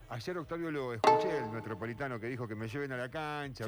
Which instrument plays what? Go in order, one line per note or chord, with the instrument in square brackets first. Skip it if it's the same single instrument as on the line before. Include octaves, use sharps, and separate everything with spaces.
[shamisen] D#3 A4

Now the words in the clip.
Ayer, Octavio, lo escuché, el metropolitano que dijo que me lleven a la cancha, a